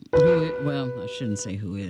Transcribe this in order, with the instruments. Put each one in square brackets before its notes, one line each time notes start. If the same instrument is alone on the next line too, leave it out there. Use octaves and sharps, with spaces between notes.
[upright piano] B4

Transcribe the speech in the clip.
who? Is, well, I shouldn't say who is.